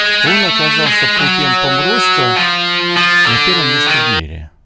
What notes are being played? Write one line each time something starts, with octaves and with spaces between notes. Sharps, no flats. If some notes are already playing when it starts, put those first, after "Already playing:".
Already playing: G#3
A3
G#3
F#3
F3
F3
D3
D#3